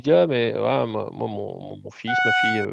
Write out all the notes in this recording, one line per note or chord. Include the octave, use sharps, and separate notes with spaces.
F#5